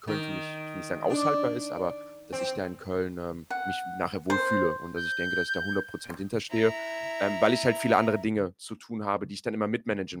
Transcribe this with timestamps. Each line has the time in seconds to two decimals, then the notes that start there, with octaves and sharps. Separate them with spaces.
0.08 D#3
1.10 D4
2.33 C4
3.50 F#5
4.30 C5
4.96 G6
6.51 E4 A#5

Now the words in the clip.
Köln für mich, ich will nicht sagen aushaltbar ist, aber dass ich da in Köln ähm, mich nachher wohlfühle und dass ich denke, dass ich da 100% hinterstehe, ähm, weil ich halt viele andere Dinge zu tun habe, die ich dann immer mitmanagen